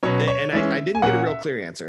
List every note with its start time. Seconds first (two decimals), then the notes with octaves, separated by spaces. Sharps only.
0.03 B2 F#3 C#4 C#5
0.28 C#5
0.52 E3 G#3 C#4 E5
0.95 G#5
1.02 A#2 A#3 C#4 F#5
1.27 E5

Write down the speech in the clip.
and I, I didn't get a real clear answer.